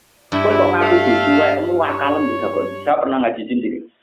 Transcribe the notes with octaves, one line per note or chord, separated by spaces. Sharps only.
G2 E4
A3 F5
C#5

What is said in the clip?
Kue kok ngaku bujuk, kamu wakalem bisa Saya pernah ngaji sendiri.